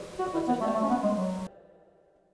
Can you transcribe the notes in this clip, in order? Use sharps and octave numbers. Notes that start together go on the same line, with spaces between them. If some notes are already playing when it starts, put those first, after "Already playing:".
F#4
E4
B3
A3
A3
C#4
B3
G#3
F#3